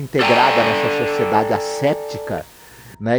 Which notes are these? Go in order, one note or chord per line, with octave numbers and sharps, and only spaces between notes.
A4 D5 G5 G#5 A#5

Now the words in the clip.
integrada nessa sociedade asséptica né,